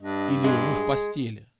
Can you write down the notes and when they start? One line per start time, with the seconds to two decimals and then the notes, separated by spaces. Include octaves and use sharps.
0.02 G2 D4 D#5
0.44 G#3 G#4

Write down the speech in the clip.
или вы в постели,